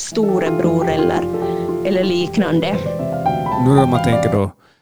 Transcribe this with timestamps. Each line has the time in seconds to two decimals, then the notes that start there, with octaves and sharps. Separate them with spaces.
0.12 E3
0.23 A4
0.29 G4
0.38 E3
0.46 F4
0.64 F2 F4
0.81 G4
0.90 F1
0.99 F4
1.16 F2 F4
1.34 A4
1.42 E3 G4
1.69 F1 F4
1.94 F2
2.03 F4
2.21 E1 G4
2.38 B4
2.47 E1
2.56 B4
2.73 E1 C5
2.86 D5
2.99 C3 E5
3.12 F5
3.25 D2 G5
3.46 B5
3.51 E1 A5
3.77 E1 G5
3.95 F5
4.04 C3
4.12 D5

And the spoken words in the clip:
storebror eller, eller liknande. Nu när man tänker då